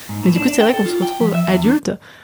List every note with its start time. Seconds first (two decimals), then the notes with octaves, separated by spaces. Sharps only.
0.09 G#2
0.23 A2
0.36 D4
0.48 D4
0.60 G5
0.74 A4
0.86 F4
1.02 G5
1.20 F3
1.34 E5
1.48 E2
1.64 D4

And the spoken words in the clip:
Mais du coup, c'est vrai qu'on se retrouve adulte